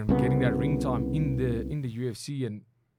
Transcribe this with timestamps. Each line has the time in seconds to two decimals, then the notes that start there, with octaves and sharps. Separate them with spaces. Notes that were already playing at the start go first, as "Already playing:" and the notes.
0.09 C2 C#3 B3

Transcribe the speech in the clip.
And getting that ring time in the in the UFC and